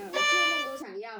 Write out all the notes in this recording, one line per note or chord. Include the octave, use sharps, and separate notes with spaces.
D5